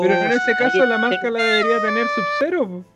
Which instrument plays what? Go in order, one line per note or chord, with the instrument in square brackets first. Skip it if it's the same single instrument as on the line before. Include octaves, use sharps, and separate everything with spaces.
[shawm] G5
F#5
F5
D#5
D5